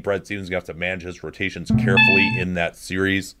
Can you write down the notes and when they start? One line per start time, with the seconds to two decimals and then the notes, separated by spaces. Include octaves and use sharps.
1.70 B2 A3
1.96 A5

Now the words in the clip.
Brad Stevens going to have to manage his rotations carefully in that series.